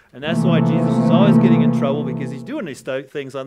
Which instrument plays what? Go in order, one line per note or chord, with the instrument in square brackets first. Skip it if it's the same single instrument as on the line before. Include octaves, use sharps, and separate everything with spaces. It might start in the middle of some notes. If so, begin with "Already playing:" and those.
[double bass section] C3 E3 F3 A3 A#3